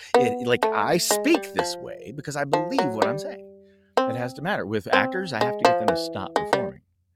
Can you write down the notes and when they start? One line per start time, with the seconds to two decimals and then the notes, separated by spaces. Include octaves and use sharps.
0.14 B3
0.63 A3
1.11 G#3
1.34 G3
1.59 F3
2.53 F3
2.78 F#3
3.02 G3
3.97 C4
4.93 C4
5.41 G#3
5.65 F3
5.88 E3
6.36 G#3
6.53 G3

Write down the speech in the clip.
It like i speak this way because i believe what i'm saying it has to matter. With actors, I have to get them to stop performing